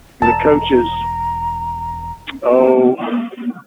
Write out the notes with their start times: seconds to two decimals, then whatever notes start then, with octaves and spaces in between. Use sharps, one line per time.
0.22 E1 A5 A#5